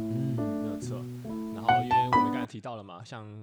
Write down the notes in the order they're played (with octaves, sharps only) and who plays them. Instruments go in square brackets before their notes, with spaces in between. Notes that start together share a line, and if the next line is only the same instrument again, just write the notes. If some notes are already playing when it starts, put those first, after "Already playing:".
Already playing: [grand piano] A2
A3 D4
B2
A3 E4
[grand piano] B2 [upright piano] F#5
[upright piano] A5
[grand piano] B3 D4 [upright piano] B5